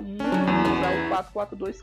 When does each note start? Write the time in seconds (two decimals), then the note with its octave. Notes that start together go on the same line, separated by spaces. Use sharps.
0.20 C#4 D4
0.32 C#3 F#3
0.47 E2
0.65 B3 C#4
0.83 E4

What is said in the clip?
muito de usar o 4-4-2